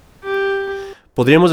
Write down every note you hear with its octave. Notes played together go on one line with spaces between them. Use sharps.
G4